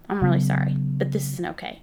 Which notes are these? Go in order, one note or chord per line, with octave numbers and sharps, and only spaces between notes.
C#3 F#3 B3